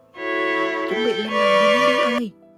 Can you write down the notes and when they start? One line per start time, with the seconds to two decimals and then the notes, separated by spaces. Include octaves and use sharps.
0.16 E4 F#4 A4 C#5
0.88 A4 G5
1.29 B4 D5 C#6 F6 G6